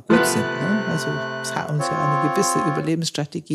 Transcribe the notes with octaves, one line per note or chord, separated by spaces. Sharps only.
C3 F3 A3 B3 B4 F#6
C4 F4 C#5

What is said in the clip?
gut sind. Ne? Also es hat uns ja eine gewisse Überlebensstrategie